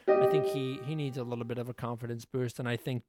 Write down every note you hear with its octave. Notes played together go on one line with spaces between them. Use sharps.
G4 D#5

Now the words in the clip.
I think he he needs a little bit of a confidence boost, and I think